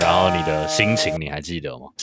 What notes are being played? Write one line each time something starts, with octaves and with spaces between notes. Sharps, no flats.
D#3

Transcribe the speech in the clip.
然后你的心情你还记得吗？